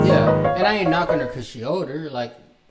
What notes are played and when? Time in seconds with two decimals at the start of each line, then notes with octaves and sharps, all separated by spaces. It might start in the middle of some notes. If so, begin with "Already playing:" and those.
Already playing: A#1 G#2 D#3
0.10 A#4 C#5
0.27 B4 D#5
0.44 C#5 F5
0.62 D#5 F#5
0.86 C#5 F5
1.09 B4 D#5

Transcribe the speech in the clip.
yeah, and I ain't knocking her cause she older, like,